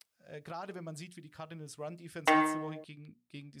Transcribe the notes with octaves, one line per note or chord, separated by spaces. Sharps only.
D#3